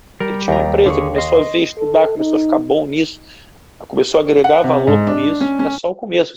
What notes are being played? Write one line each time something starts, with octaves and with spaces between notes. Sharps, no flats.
G3 A#4
D#2 A#5
D3 G#4 C#6
D#5 C6
A4
D#4
F#5
C3
G#2
D4
C#4
C#4